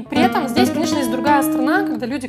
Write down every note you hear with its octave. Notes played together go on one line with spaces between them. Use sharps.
B3
A#3
B3
D#4
D4
D#4
E4
D#4